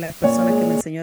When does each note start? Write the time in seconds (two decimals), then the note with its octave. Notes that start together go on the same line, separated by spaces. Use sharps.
0.23 A#2 C#5
0.48 G#3